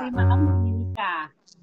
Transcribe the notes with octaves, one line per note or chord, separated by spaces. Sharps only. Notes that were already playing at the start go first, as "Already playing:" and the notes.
F#2